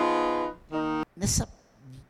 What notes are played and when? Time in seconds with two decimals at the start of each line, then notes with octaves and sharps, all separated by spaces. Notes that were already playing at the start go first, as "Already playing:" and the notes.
Already playing: F3 B3 D#4 G#4 B4
0.71 D#3 A#3 D#4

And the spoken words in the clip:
nessa